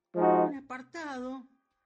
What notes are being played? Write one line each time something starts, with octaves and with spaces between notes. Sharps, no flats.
F3 G#3 D#4 F#4